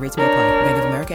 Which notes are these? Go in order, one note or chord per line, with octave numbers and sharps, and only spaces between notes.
D4 A#4 C#5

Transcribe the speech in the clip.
rates may apply. Bank of America